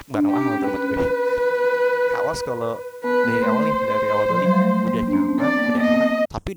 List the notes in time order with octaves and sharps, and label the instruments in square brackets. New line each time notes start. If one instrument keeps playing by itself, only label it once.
[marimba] D4
[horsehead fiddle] G4
[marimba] C#4
[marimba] C#4 [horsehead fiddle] B4
[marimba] B3 [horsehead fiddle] B4
[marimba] A#3
[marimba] A3 [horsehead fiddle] C5
[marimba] F3
F#3
G3
G#3
A3
A#3
D4
C#4
B3
[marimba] C4 [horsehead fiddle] D5
[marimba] A#3
B3
[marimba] A#3 [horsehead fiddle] D#5
[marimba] B3
C4